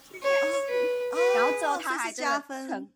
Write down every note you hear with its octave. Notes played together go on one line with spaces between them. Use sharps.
C#5
B4
B4